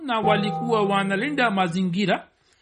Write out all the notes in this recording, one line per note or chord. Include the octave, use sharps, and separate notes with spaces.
E3 G#4 A#4 B4 G5